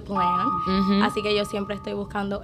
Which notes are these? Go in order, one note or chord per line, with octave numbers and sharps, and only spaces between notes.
A5 D6 D#6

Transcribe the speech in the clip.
plan. Así que yo siempre estoy buscando